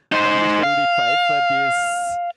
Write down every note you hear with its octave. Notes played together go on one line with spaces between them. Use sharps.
D#4 C5
F5